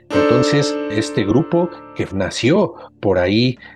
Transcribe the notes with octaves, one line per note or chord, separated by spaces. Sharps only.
D4 D#4 A4 C5